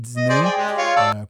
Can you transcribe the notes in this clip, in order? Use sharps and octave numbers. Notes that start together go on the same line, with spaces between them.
D#5
G#4 C5 D5
G#4 D5 G5
G#3 G4
F4 C#5 F5
D5 A5 E6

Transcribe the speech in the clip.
dîner, euh,